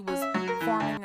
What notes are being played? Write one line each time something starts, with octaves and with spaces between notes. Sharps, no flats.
C#4
E5
F#3
A#4
E3
D2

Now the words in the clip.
was forming